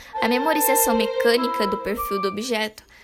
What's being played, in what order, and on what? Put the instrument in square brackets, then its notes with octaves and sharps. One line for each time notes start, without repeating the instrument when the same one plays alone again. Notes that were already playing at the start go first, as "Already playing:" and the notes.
[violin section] A#4 C5 [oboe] A5
[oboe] E4
D6